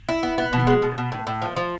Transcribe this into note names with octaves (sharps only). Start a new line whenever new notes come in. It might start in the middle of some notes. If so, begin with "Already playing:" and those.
E4
B3
B3
B2
G#3
B2
B2
A2
A2
F3
F3